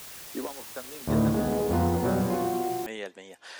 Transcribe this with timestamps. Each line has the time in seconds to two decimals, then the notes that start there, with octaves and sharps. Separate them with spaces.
1.07 D2 A2 D#3
1.34 G#3 B3
1.70 F2 B3 F4 A#5
2.03 B2 F#3 G3
2.30 F4 F#4